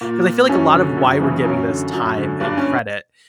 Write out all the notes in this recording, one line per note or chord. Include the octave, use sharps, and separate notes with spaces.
A#2
F#2 C#4
D3
F#2
C#3 E3
F#2 C#4
D3
F#2
D3
G2 D4
C#4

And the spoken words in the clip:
Because I feel like a lot of why we're giving this time and credit